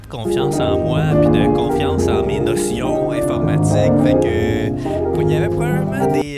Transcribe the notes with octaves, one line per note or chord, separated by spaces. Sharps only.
G3 F4 G#4
D3 G4 A#4
F2 D#4 G4
F3
G#1
G#1
A#1 D4 F4
A#1 F4 G#4
G1 F4 G#4
D3
F2 G4 A#4
F2
C2 F4 G#4
C2 G4 A#4
D3 G#4
A#4
D3 F4 G#4
G3
A#1
F3 D#4 G4
D3
C3 D4 F4
D2
G#1
G#2
D2 C4 D#4
D3 A#3 D4
F2 C4 D#4
F2 F4 G#4
G#2 F4 G#4
A#1
C3
C3
F2 D#4 G4
F4 G#4
F2 G4 A#4
G#1 F4 G#4
F3
G#1
G#1
G3
C3
D3 G4 A#4